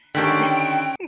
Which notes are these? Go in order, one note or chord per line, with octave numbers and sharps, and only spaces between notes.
D3 D#3 C#4 G4 G5 B5